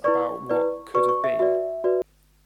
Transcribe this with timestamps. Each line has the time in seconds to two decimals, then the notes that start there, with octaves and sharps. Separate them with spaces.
0.04 E4 B4 D5 C#6
0.50 E4 B4 D5
0.94 F#4 B4 D5 C#6
1.09 C#6
1.24 E5
1.39 F#4 B4 D5 E5
1.84 F#4 B4 D5